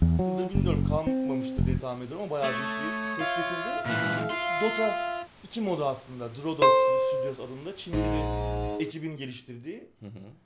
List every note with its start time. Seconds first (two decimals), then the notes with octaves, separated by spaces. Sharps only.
0.02 E2
0.19 F#3
0.55 F#1
1.07 C4
1.59 F1
2.43 A3 C#5 D#6
3.21 F4 E5 F5
3.86 A#2 E3 B4
4.30 F4 C6
6.62 C5
7.93 A#1 G#2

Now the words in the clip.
mıdır bilmiyorum. Kalmamıştır diye tahmin ediyorum ama bayağı büyük bir ses getirdi. Bu Dota 2 modu aslında. Drodot Studios adında Çinli bir ekibin geliştirdiği Hı hı.